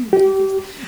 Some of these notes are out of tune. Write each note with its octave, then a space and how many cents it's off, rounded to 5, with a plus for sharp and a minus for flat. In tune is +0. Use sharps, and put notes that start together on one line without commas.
G4 -30